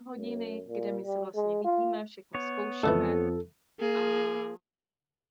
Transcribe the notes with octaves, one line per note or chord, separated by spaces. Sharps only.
F#2
A#2
G3
G#3
F4
B3 C#5
F2 G#2 C#3 E3 A4
A#3 G#4